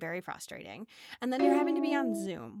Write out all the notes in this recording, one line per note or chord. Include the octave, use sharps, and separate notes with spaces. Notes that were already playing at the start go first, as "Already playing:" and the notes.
C#4 F4 F#4 D5 F5
E4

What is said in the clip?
very frustrating. And then you're having to be on Zoom,